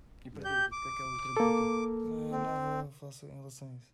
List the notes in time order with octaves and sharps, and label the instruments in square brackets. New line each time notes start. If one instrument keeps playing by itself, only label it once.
[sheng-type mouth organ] G4 G6
D6
[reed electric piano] A#3 A4
[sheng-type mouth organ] C4